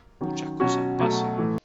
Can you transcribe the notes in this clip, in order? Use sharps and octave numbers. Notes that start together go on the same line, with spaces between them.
D#3 F#3 C#4
B2 F#3 C#4 F#4
B2 F#3 A3
A2 E3 A3